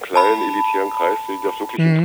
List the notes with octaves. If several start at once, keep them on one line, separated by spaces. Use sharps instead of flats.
A5 B5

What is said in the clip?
kleinen elitären Kreis, den das wirklich mhm.